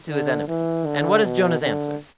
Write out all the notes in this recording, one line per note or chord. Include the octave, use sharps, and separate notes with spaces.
D3
E3
D3
B2
D3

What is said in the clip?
to his enemies. And what is Jonah's answer?